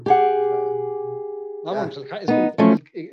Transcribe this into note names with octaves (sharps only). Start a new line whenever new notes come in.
G4 G#4 F#5
B3 D#4
F3 F#3 A3 C#4